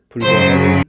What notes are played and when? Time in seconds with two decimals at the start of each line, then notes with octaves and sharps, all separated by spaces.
0.22 F#2 C#3 F#3 C5